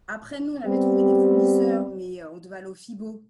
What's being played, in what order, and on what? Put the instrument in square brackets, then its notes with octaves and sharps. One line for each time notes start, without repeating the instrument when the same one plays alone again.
[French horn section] G3 B3 C4 G4